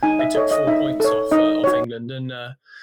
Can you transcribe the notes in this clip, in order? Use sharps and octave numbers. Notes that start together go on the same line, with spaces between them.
D#4 G#5
E5
A4 C#5 D#5
D#5
D#4 E5
A4 C#5
D#4 D#5
F#4 C#5